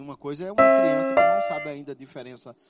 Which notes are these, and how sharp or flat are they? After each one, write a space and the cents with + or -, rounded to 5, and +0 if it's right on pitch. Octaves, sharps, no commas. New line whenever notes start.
C4 +45 E5 +0
D5 +0 F5 -30